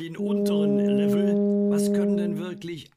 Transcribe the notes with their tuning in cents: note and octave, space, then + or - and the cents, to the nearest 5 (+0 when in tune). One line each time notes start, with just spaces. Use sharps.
G#3 -35